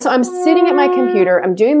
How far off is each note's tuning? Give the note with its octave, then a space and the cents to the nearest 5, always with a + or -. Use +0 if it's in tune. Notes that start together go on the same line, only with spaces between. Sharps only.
F#4 -40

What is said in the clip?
so I'm sitting at my computer, I'm doing